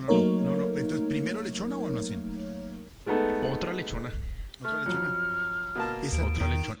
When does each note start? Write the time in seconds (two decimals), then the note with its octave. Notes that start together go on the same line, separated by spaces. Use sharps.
0.08 F#3 A3 A#3 D#4 A#4 C#5
3.06 G#3 A3 B3 D#4 A4
4.64 A3 F6
4.86 F2 F#3
5.75 B2 A#3 A5
6.13 D#2 D7
6.41 E2 D#3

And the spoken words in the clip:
no, no, no, no. Entonces, ¿primero lechona o almacén? Otra lechona. Otra lechona. Esa Otra tiene- lechona.